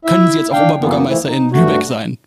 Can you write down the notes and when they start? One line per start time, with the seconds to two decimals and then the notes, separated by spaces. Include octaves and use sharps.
0.05 E4 E5
0.52 D4 F5 G5
0.78 F#2 E3 A#3 B3
1.07 E3 F3 A3 E4
1.25 D#4
1.52 G2 A3 F#4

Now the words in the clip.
können Sie jetzt auch Oberbürgermeister in Lübeck sein,